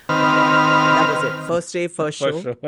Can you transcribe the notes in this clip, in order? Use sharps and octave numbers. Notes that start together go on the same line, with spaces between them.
D#3 C4 B4 F6